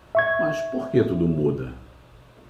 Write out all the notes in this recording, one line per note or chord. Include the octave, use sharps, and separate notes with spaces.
E5 C#6 G#6